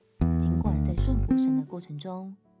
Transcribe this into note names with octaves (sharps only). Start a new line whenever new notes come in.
E2
D2
G1
C4